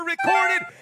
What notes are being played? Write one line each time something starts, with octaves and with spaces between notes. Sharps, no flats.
G5
A5
F5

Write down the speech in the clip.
recorded,